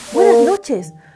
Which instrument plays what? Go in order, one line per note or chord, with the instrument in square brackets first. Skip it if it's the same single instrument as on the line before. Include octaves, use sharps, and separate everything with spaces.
[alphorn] A#3